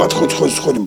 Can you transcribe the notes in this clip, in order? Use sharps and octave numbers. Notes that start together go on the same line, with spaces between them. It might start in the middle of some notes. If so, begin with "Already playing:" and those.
Already playing: E2 D#3 G3 G#4 B4
D#3 G3 B4